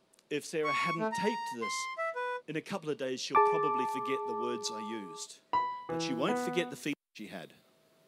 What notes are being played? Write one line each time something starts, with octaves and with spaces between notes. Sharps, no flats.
C#6
A3
A#5
C6
E5
B4
G#4 A5 D6
B5
E3
B3